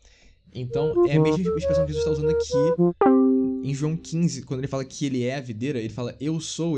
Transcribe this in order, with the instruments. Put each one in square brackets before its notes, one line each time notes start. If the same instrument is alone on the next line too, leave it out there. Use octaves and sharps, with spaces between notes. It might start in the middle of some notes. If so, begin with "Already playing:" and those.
[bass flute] A#4
F4
D#3
A4
C#5
A#4
A#4
B4
F3
[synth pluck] C4 G4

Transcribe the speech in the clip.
Então, é a mesma expressão que Jesus está usando aqui em João 15, quando ele fala que ele é a videira, ele fala eu sou,